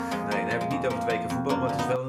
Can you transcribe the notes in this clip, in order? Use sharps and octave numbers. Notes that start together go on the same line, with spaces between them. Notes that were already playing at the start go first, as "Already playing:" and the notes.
Already playing: F2 A#3
F3 G#3
F3 A#3
F3
G#3
F2
F3 A#3
F3
F2
F#2 A#3 D4
D3
B3 D#4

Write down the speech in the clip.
Nee, dan hebben we het niet over het WK voetbal, maar het is wel in